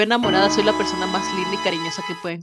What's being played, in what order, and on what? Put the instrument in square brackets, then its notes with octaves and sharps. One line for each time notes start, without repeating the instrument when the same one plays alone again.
[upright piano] D2 F#7 [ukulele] D#4 [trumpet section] G#4 A4 B5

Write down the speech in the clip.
enamorada soy la persona más linda y cariñosa que pueden